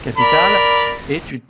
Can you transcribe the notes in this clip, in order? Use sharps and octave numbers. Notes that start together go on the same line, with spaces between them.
A#4 D5 B5